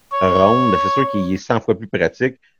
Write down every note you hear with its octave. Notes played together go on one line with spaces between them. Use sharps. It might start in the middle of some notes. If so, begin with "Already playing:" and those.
C#5